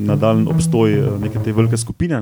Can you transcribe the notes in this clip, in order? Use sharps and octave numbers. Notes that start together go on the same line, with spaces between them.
D3
E3
E3
D#3
C#3
C3
A2
A2
A#2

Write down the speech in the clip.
nadaljen obstoj neke te velike skupine.